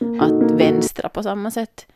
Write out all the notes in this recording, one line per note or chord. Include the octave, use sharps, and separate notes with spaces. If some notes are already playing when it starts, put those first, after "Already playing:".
A#3
D#4 F#4 A4
A#3
D#4 F#4 A4